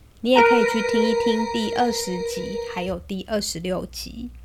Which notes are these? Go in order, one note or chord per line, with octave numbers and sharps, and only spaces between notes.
A#4 B4 A#5